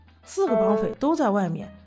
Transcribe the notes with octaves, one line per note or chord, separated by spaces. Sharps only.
A3